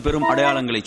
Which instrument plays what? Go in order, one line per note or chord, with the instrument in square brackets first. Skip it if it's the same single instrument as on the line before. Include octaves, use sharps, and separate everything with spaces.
[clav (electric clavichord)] E4 [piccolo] A#5
[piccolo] B5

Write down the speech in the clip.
பெரும் அடையாளங்களை